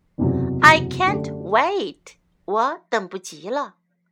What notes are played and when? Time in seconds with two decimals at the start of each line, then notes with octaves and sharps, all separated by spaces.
0.18 F#1 E2 C3 F#3
0.62 F#1 E2 C3 F#3
1.06 F#2 D3 A3 D4 G4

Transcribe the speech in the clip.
I can't wait. 我等不及了。